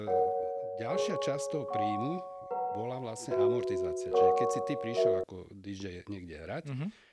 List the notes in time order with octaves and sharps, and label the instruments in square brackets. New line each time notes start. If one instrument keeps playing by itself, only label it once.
[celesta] A#4 C#5 F#5
G#4 C#5 G#5 C#6
C#5 F#5 C#6
B4 F#5 A#5
F#4 B4 E5
A#4 C#5 F#5 C#6
F#4 A#4 E5